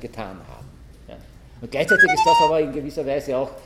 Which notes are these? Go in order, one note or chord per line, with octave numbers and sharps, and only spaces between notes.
F#6
G#6
F#5
A5
A#5